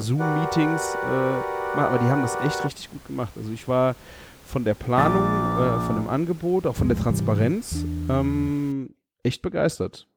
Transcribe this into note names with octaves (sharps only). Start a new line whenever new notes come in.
F#4 G4 A#4 B4 D5 F#5
A#1 D6 A6
B1 F2 A2 G#3
G#2 C3 E3 G3
E2 D4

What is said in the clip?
Zoom-Meetings äh, macht. Aber die haben das echt richtig gut gemacht. Also ich war von der Planung, äh, von dem Angebot, auch von der Transparenz ähm, echt begeistert.